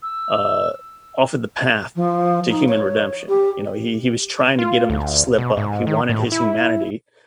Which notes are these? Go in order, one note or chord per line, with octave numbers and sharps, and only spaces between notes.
E6
F3
D#4
C#5
G4
F4
D2
B2
G#2
D#3
A2
E4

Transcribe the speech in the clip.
uh, off of the path to human redemption. You know, he he was trying to get him to slip up. He wanted his humanity